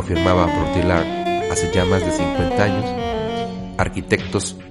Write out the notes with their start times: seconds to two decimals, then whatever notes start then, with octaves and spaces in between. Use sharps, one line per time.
0.16 E4
0.32 D#4
0.47 D4
0.63 C#4
0.78 D#4
0.94 E4
1.10 F4
1.26 F4
1.41 A4
1.56 A4
1.72 A#4
1.88 A4
2.04 D#4
2.19 C#4
2.34 C4
2.50 B3
2.66 C4
2.82 B3
2.97 A#3
3.13 A3
3.29 A#3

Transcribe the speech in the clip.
afirmaba Brodillard hace ya más de 50 años, arquitectos,